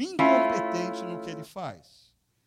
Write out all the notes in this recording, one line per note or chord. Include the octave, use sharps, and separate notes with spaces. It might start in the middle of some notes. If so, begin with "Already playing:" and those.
A3 C#4 E4 F4